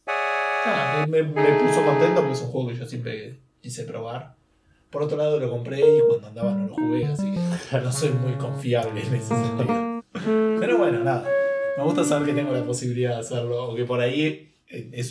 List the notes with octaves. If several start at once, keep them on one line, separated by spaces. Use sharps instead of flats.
G#4 C#5 D5 E5 F#5 G#5
A3 D#4 G#4
A#4
G3
D#4
D3
G3
F3
C#3
A2
A#3
A#3
A3
F4
C#5
D4